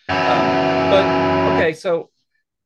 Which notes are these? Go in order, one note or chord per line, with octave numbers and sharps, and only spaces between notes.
F#2 E3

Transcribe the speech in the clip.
um, but okay, so